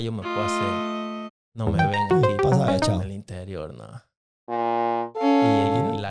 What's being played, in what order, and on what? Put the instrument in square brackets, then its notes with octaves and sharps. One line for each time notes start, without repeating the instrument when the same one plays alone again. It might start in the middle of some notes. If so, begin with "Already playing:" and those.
[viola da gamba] A3 D#5 [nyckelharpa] F4
[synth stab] E2
G5
A#5
F#4
C5
G4
F#3
C#4
D#4
[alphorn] A#2
[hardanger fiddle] C#4 F5 [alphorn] A4